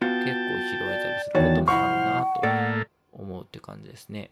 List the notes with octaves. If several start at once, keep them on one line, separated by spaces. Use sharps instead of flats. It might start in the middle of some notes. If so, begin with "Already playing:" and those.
B3 F4 F#4 G5 A5
D5
E2 D#3 E3 F#4 C#5 A5
C2 F2 E4 C5 F#5 C#6 F6
A2 A3 A#3 A4 D5